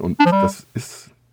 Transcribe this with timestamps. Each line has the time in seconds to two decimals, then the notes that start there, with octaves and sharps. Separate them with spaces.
0.20 D4
0.26 F3
0.32 G3